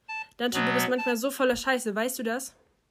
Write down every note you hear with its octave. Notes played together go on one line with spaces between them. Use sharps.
A5
B2 F#3 B3
A5